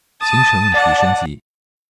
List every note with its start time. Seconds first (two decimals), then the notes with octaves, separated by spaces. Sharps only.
0.21 A5 D#6
0.74 D5 F#5 A5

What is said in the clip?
精神问题升级。